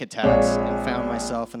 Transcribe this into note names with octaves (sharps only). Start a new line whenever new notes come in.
A#1 C3 G#3 C#5 D5 F5